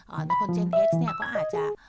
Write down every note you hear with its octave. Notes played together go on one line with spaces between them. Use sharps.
D#3
B5
F3
E5
E3
E6
G#6
D#5
G#4